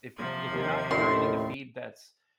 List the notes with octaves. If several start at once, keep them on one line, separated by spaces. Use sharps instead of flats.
C3 F3 G#6
D#2
D#2 A2 C#4 F4 D#5 C6